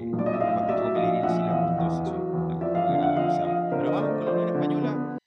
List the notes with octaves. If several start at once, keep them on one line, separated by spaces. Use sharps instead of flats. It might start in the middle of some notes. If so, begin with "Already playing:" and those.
Already playing: A#2
B1
D5
D#5
E5
A2 D#5 F5
D#5
F#3 D5 E5
A#1 D#5 F5
A#1 E5 F#5
E5
E2 D#5 F5
E2
F#3
E2
F3 D5 E5
D#5 F5
D3
F5
E5 F#5
F3 D#5 F5
F3 D#5 F5
D3 A#4 C5
D#5
A3 C5 D5
F3 C5 D5
D3
B3